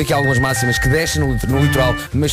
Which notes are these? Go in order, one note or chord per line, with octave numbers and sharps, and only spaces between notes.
A#6
G5 A#6
D3 B3 A4 D5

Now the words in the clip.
aqui algumas máximas que descem no, no litoral, mas